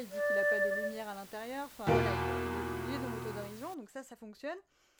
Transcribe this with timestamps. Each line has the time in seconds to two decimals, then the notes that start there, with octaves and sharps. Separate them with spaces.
0.11 D5
1.87 E2 B2 A#3 F4 D7